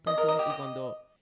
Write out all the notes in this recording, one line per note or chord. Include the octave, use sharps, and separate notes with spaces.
D#5
A#4
D#5
G4
D#5